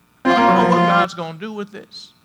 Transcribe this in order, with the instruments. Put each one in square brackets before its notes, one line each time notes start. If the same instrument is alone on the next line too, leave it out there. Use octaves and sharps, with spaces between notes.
[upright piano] C4 [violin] F4
[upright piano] A#3
F#3
F3
[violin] F4